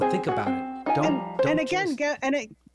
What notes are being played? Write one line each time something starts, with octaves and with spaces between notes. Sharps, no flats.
C4 G#4 C5
F#4 G#4
C4
D#4 F4 G#5
F3 G3 A#5
C5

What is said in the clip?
Think about it. Don't and don't and again just- go, and it